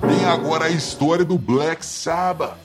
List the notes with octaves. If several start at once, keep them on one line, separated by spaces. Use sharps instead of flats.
B2 D3 G3 G#3 A#3 C#4